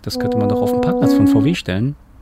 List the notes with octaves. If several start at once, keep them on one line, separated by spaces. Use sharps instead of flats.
B3
C#4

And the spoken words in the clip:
Das könnte man doch auf den Parkplatz von VW stellen.